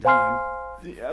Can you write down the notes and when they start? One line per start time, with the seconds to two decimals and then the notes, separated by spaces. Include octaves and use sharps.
0.05 C5 F5 G#5 C6 F6 C7